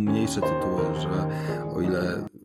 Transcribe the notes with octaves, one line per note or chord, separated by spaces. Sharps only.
D#2 C#4
D#2
D#2 C5
D#3
D#2 A#4
D#2
D#3
D#2
A#1 G#4
A#1
A#1 F#4
G#2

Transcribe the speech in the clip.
mniejsze tytuły, że o ile,